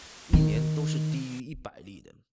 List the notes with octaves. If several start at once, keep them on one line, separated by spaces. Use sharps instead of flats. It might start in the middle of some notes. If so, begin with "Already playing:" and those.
D#3